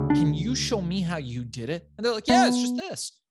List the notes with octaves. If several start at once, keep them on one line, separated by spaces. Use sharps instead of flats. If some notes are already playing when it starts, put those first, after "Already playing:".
Already playing: D2 C#3
D4
B3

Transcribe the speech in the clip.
Can you show me how you did it? And they're like, yeah, it's just this.